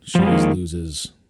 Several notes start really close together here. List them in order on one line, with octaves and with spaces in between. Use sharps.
F3 G3 G#3 A#3 D#3